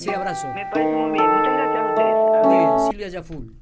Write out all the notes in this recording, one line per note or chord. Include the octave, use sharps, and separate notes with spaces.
G4
D#3
A4
A3
C#4